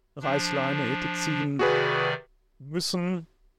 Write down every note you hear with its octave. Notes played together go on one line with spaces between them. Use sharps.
F3 D4
C3 D#3 F#4 G#4 B4 D5